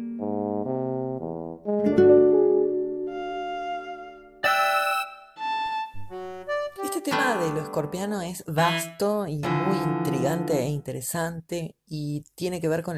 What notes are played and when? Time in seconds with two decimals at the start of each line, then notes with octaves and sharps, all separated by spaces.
0.20 G#2
0.66 C3
1.20 E2
1.66 G#3
1.95 D4
2.32 G#4
3.10 F5
4.44 D5 E5 G5 E6 F#6
5.39 A5
6.10 F#3
6.48 D5
6.78 G4
7.11 G3 A3 B3 D4
8.58 E3
9.43 D3 E3 F3